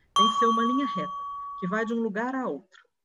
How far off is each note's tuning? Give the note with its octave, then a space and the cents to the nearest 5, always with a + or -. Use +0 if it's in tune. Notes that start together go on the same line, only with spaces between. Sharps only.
C#6 +35